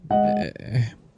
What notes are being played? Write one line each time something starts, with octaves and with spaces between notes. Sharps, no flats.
G#3 D#5 F#5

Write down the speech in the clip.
é, é,